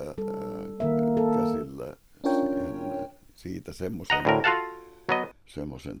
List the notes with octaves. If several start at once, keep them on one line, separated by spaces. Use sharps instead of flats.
G3 A4
D#3 A#3 A#4 E5
A4
C#4 D4 F4 A#4 C#5 G5
D#5 F#5 A#5
D2 A2 A#4
F4 F#4 A4 F5 F#5 A5
F#3 B3 D#5